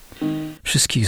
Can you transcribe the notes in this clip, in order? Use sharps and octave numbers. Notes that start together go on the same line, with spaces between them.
D#3